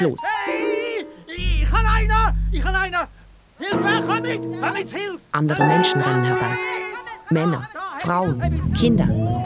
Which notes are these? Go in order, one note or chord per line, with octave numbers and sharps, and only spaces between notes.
A#5
G5 A5 B5 F6 A6
E4 F4 G4 C5 D5
D#4 G#4
G1 E3
B2 F3 A3 E4 A#4
F#4 A5
B2
D#2
E1
E3
F#1
A2
B2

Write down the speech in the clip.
los. Ich kann einer! Ich kann einer! Hilfe, komm mit! Komm mit, Hilfe! Andere Menschen rennen herbei. Männer, Frauen, Kinder.